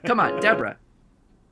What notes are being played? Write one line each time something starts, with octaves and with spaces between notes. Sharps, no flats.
E3 G#3 C#4 F4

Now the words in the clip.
Come on, Debra.